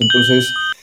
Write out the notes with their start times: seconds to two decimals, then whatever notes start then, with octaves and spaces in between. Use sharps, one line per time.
0.02 F#7
0.10 G6 G7
0.56 D#6